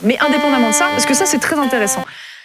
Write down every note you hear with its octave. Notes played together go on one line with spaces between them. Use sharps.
D4
C4